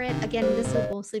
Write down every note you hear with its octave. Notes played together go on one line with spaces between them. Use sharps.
C3 D#3 D4
G3 A#3 C5
G#2 C3
D#5